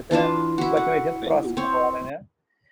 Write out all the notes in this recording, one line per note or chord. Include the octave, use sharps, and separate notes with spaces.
E3 D4 F4 A5
E4 F#4
F#5
C4 C#5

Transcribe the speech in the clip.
até. Que vai ter um evento Sem próximo dúvida. agora, né?